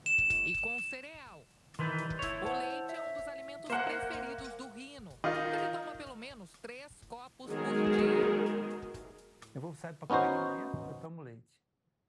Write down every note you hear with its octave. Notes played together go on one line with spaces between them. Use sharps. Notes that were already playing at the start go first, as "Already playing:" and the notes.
E7
D#3 E3 B4 C6 G6 A6
E4 C#5
C5 F#5 A5
E5
A#3 A#4 C5 F#5
D#3 D#4 F4 D#5
D#3 F#3 G#3 B3 G#4 A#4
B3 C#4 D#4 F#4 C5